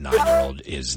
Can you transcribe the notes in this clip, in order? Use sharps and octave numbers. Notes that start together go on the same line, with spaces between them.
A4
A5
E5